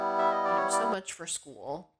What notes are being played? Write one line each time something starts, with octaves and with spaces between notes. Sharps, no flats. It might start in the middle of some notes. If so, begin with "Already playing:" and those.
Already playing: G3 B3 E4
E5
D#5
D5
C#5
D5